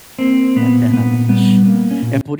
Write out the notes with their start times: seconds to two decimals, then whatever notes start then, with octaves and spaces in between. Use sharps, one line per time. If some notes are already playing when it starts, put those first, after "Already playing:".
0.19 A#3 C4
0.56 A#2 B3
0.93 A#2 B3
1.29 G3 B3
1.66 A#3
1.91 C#4
2.02 A#2